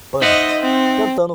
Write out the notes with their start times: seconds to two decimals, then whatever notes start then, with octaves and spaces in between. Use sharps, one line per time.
0.21 D#4 C5 D#5 E5 F#5
0.61 C4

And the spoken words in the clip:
pânico, tentando